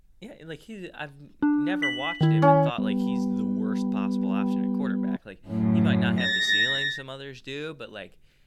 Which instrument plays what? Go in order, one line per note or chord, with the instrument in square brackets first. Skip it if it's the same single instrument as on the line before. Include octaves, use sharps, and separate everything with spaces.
[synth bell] D4
B6 F#7
D#3 E4
[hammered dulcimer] C#4
[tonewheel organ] G3 B3
[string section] F#2 A2
A6 A#6